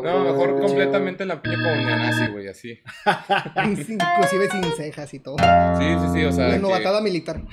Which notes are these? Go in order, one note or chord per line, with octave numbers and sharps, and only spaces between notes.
C#3
A#2 D#4 A5 G#6
F4
C#5
F#5
A#4
F2 F5